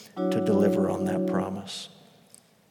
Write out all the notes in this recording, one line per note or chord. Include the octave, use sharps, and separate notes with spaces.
F#3 D4 E4 F#4 C#5